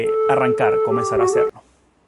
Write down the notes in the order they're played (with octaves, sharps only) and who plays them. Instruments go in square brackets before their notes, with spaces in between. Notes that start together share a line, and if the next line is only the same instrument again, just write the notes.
[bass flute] A4
A4
G4
F#4
A4